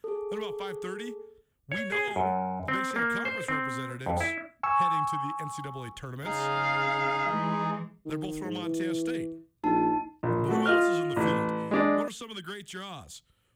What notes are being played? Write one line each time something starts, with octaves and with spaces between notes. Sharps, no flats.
G#4 A4
C#5
G#4
F#2
C4
A#3
C5
C4
F2
E4
G#5 C#6 E6
C#3 D#4 G#4 F5
E3 G#3
D#3
G#2
E3
A#1 D#4 A5
A#1
A3 F#4
F4 D#5 F6
A1
G#3 D4